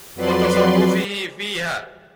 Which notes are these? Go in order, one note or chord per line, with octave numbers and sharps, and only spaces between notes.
F2 F#3 B4 D5 C6